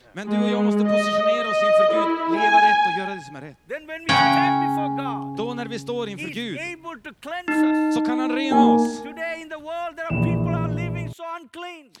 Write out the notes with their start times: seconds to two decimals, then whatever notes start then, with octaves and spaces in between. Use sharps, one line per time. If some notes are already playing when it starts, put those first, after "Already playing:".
0.27 G#3
0.88 D#5
1.40 D#5
1.94 E4
2.35 G#5
4.09 C#3 C#4 F#5 G5
7.48 D#4
8.51 A#3 G#5
10.10 A#1 E3 E4 E7